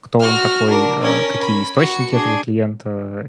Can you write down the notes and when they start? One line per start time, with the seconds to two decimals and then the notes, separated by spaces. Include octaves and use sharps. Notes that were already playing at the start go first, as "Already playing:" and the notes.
0.20 F#4 F6
0.68 D4 A#4
1.01 C#4 A#4
1.42 B5
1.77 F#4 C#7
2.12 D4 G#4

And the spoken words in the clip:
Кто он такой? Э, какие источники этого клиента?